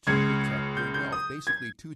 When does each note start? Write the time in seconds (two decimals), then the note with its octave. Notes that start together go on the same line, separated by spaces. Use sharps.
0.07 C#2 C#3 G#3 G#6
0.77 G6
0.94 G6
1.12 D#6
1.47 G#6